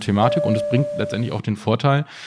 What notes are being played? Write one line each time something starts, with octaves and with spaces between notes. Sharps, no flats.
D5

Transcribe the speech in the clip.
Thematik und es bringt letztendlich auch den Vorteil,